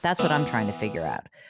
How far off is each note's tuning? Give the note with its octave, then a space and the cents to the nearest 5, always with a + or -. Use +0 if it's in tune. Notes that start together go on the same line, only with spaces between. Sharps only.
E3 -20 B3 +0 E5 +0